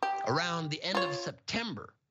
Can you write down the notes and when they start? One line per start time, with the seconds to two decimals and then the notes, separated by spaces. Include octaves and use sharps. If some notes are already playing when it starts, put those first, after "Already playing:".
0.03 G4
0.95 F4 C#5